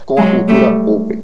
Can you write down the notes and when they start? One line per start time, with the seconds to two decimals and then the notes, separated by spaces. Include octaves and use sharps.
0.17 F#3 G#3
0.48 G3 A3